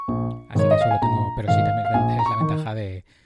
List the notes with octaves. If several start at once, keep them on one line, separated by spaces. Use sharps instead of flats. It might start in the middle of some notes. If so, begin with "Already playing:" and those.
Already playing: C#6
A#1
G#2 D#3 C#5
D#5
F5
G#5
A#1 A#5
G#2 D#3 F5
F5
A#1 G#5
A#5
C#6
D#3